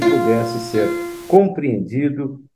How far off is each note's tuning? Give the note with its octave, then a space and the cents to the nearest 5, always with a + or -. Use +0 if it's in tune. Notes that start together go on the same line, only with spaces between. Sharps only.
F4 -10
F4 -20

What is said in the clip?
pudesse ser compreendido